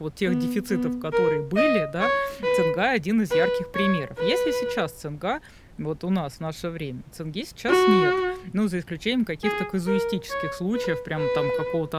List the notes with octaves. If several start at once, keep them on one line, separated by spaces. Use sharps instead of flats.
B3
B3
A#4
D#5
C#5
B4
B4
C#5
B4
F#4
G#4
A#4
C#5
B4
B4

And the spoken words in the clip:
вот тех дефицитов, которые были, да, цинга один из ярких примеров. Если сейчас цинга вот у нас в наше время. Цинги сейчас нет. Ну, за исключением каких-то казуистических случаев, прям там какого-то